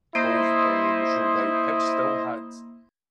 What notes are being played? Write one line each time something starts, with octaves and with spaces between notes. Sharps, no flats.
A#3 E4 C5 D#5